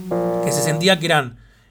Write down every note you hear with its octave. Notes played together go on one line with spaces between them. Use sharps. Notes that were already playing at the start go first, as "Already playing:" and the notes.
Already playing: F3 F#3
A#2 F3